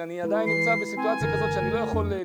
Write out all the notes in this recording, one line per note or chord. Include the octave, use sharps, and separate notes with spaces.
G#3 E4 B4
E3 C7
C4 G#5
F#1 D3 E3 A#4
A3
F2 D4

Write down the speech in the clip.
אני עדיין נמצא בסיטואציה כזאת שאני לא יכול אה,